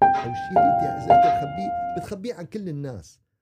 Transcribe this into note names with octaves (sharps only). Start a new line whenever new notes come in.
G5
F5
F5